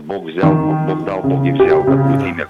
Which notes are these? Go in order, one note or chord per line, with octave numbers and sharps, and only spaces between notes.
D#3
C#3
G4
C#3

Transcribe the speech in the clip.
Бог взял, Бог дал, Бог и взял, да будет Да. имя